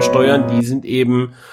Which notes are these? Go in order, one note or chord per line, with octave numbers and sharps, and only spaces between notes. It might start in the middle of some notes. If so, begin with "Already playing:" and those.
Already playing: A#2 F#3 B3 B4 C#5 D#5
A#2